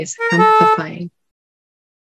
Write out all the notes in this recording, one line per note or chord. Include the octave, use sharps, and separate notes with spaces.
A#4
A#5
A4